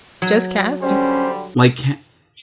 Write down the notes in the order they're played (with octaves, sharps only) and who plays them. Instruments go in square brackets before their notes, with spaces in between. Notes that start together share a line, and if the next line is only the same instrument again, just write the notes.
[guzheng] F#3
[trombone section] D3 G3 [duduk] C#4 [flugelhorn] C5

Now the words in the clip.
just cats. Like